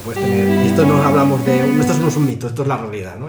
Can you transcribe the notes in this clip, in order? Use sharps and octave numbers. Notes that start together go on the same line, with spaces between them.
G2 G3 B3 G4
E4
C#4
B3